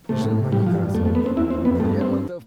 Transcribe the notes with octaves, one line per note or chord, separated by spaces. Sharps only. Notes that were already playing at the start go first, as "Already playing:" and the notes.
C3 A3
A2
A2
C3
A2 G3
F3
G2
G2
F2 A3
A3
B3
C4
E2 E4
C4
F2
B3
F2
G2 A3
C4